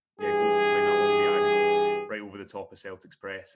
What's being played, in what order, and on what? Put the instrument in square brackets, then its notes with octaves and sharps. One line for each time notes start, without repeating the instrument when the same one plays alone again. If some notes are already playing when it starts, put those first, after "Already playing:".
[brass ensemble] G2 E3 G4 G#4